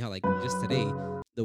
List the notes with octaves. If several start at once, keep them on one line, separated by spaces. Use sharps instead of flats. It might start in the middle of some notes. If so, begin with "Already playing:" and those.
F#2 B4
C#3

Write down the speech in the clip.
hot. Like just today, the